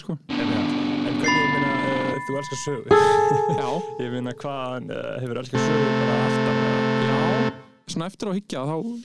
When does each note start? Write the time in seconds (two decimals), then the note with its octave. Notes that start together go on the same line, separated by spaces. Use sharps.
0.30 B2 D3
1.24 B5 A6 C7
2.91 G#4 A4
5.55 C3 A3